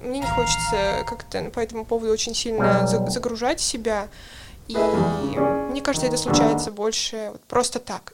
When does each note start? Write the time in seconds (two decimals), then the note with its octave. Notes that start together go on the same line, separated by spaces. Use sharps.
0.22 D#1 A1 D#2 F5 A#5
2.58 B1 G3
4.74 E4 G#4 A4 B4 D#5 E5
4.93 E2 G3
5.19 C#3
5.37 C#4 G#4 D5
5.94 D#3
6.27 D#2 G#2 D3 B3 D4 A4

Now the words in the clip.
Мне не хочется как-то по этому поводу очень сильно загружать себя, и мне кажется, это случается больше вот просто так.